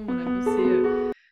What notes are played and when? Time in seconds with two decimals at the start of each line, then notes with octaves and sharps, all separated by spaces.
0.08 B3
0.27 B3
0.46 G#4 A4
0.59 F#4
0.65 B3
0.71 F#4
0.84 F#4 G#4